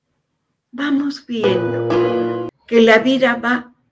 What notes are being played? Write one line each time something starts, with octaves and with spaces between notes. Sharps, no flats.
A#2 B4
E4 F4 B4